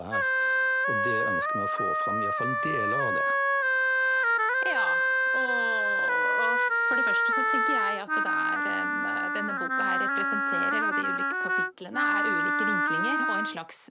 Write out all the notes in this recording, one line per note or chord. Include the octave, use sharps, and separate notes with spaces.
C#5
C5
C#5
D5
D#5
D#5
D5
C#5
C5
A#4
A4
B4
C5
C5
C5
C5
C5
B4
A#4
A4
D#4
D#4
D4
C#4
C4
C4
C#4
D4
D#4
D4
C#4
C#4
F#4
F#4
D4
D#4